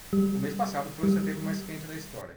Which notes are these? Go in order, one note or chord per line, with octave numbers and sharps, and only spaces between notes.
G3
G3